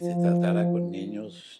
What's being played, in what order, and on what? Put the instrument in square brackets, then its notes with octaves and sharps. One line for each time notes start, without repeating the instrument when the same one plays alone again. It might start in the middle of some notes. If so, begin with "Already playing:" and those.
Already playing: [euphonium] F3